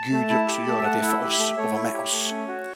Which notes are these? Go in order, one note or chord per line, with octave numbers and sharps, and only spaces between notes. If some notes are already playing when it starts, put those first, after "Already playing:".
Already playing: A5
A3
E4
G4
A3
E5
A3 F#5
E4
E5
G4
E5
A3
A3 C#5
E4
G4
A3
C#4
F#4